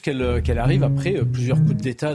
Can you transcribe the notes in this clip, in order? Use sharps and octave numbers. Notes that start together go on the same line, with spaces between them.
D#1
E1
C#3
B2
D#3
G#3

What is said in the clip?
qu'elle euh, arrive après plusieurs coups d'État